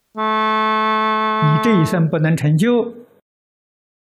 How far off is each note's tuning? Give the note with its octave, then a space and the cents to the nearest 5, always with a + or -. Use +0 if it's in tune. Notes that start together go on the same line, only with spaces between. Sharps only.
A3 -20